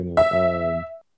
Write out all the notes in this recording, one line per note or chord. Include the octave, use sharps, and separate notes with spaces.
E5